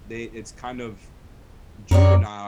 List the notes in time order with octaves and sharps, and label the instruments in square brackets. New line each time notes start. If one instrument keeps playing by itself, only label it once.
[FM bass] F#2 [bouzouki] A#4 C#5 D5